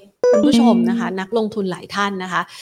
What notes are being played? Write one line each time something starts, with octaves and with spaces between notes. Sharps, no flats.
B4
D5
D4
A#3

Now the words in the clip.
คุณผู้ชมนะคะ นักลงทุนหลายท่านนะคะ